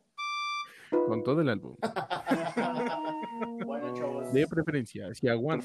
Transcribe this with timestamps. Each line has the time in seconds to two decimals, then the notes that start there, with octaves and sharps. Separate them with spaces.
0.18 D6
0.92 D#4 F4 B4
2.57 B3 A#5
2.95 D#4
3.30 A#3
3.81 B2 C#6
4.18 E5